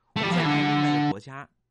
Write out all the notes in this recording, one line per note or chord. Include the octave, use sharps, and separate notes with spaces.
A3
G3
F3
E3
D3